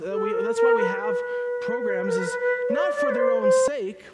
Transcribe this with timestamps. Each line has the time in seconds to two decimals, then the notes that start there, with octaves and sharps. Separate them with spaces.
0.10 A4
0.32 A#4
0.54 A#4
0.76 B4
0.98 B4
2.07 A#4
2.18 B4
2.29 B4
2.40 B4
2.69 C#5
2.73 D5
2.95 D5
3.10 B4
3.17 C5
3.39 C5